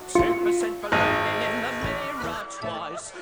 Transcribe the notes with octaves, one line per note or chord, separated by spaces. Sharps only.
F4 C#7
G#1 D#5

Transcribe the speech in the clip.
Two percent for looking in the mirror twice.